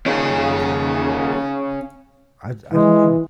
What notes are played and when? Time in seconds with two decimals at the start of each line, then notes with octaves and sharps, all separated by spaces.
0.06 A#2 D#3 C#4 G#4
2.72 E3 G#3